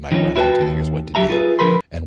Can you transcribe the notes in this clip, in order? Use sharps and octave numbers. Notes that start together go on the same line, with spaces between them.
D#3 F3 C#4 D#4
E4 F#4 B4 F5 G5 A5
D#2
F#3 G4 E5 A#5
F4 G#4 B4
D3 F3 A#4 B4 B5 C6